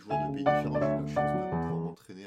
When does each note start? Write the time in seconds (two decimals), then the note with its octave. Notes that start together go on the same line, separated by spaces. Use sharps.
0.10 D2 E5 G#5
0.28 C#3
0.46 D2 D5 F#5
0.64 D2
0.75 D5
0.81 D2 C#5 E5
0.99 D2
1.16 D2 D5 F#5
1.34 F#3
1.52 E2
1.69 E2